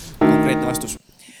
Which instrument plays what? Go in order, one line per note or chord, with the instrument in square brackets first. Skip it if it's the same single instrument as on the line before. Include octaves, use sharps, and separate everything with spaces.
[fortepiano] D#3 [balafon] A3 D4 F#4